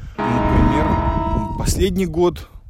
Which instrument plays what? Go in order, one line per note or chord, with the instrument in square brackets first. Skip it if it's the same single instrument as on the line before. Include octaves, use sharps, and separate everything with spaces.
[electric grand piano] C#2 G#3 [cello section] D#4 [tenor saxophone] E4 [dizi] A#5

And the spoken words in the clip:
Например, последний год